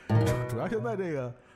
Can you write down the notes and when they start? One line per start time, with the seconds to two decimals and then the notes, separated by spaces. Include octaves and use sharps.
0.09 A2
0.15 D#3
0.21 F#2
0.26 B2